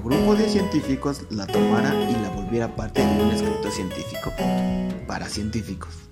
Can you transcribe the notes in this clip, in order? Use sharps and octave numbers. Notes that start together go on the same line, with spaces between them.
B2 G#3 C#4 E4 D5
C#5
B4
F#4
G#2 E3 B3 G#4
E4
G#4
F#4
E2 C#3 G#3 C#4 E4 F#4
G#4
A4
B4
C#5
E5
B2 F#3 C#4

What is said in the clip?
grupo de científicos la tomara y la volviera parte de un escrito científico para científicos,